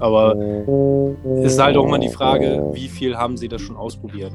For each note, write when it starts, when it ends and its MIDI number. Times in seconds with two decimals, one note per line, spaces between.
0.23 0.60 44
0.68 1.09 49
1.25 1.59 48
1.62 2.08 34
2.23 2.72 38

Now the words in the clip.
Aber es ist halt auch immer die Frage, wie viel haben sie das schon ausprobiert.